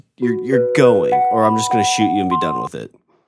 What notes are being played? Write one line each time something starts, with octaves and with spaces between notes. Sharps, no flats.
F#4
B4
B4
F#5
B5
F#5
F#5
C6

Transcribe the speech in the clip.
you're you're going, or I'm just going to shoot you and be done with it."